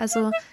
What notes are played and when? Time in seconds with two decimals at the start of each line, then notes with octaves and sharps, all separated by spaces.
0.11 F5
0.31 E5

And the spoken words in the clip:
Also